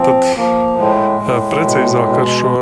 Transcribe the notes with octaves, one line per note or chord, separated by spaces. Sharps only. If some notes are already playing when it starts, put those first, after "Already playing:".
Already playing: F3 C4
F3 A#3
A2 G#3
A2
B2
B2